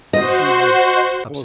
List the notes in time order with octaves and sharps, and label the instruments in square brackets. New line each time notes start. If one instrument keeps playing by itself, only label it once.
[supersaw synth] F#4 C5 [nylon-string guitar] D#5